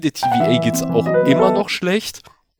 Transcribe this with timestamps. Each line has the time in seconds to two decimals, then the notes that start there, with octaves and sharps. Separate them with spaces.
0.23 G5
0.32 F#5
0.40 E3 E5
0.56 E3
0.73 C4
0.89 E3
1.06 F#3 D#5
1.14 B4
1.22 B3
1.30 E5
1.39 B3 A4